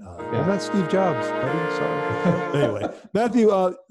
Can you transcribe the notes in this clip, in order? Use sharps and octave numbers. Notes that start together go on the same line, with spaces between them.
A#2 G#3 D#4
D3 F3 A#3 F4